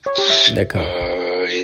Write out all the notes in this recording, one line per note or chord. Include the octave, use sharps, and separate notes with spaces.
C#5
G4
E5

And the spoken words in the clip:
D'accord. et